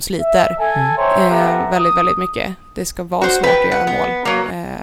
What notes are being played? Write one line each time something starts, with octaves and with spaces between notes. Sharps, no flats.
E5
A4 G#5
C5 C#5 E5 G5 A#5 C6
B3 G4 A4 E5 F#5 A#5
D#6
F#4 C5
B4 G5
F#5
B3
F#3 A#3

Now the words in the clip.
sliter eh, väldigt, väldigt mycket. Det ska vara svårt att göra mål eh,